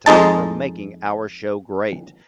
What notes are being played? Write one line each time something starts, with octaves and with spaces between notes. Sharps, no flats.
F2 G#3 D#4 A5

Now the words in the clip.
time for making our show great.